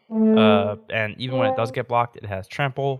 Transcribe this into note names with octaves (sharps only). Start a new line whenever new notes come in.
A3
C4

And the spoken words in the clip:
Uh, and even when it does get blocked, it has trample.